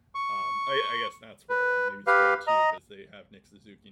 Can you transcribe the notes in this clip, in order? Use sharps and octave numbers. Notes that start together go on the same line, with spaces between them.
C#6
B4
G4 B4 F5
D#5 A#5